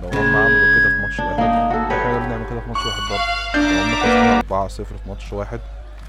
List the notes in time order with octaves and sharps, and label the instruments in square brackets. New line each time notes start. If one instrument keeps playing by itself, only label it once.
[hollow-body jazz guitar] C#3 G#3 [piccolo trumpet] G#6
[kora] D4
A#3 D#4
F#4 A4
G4 B4 C#5
[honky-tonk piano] C#6 [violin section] F#6
[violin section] F5
[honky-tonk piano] D4 [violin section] E5 A#5 D6 [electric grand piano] G6
[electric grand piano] A#3 B4 F#5